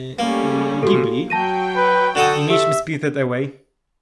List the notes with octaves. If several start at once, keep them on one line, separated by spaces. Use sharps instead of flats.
G3 A3 A#3 C#4
F#4 G4 A4
F#3 G5 A5 A#6 D#7
B4
D3 F#4 A4 D#6
G4 E5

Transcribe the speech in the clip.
y, Ghibli. I mieliśmy Spirited Away.